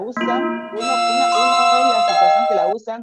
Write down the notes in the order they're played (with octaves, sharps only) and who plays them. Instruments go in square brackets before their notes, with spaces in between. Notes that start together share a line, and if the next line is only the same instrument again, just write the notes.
[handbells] A#3 F4
[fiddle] F5 E6
[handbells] C6 D#6
D#5 G5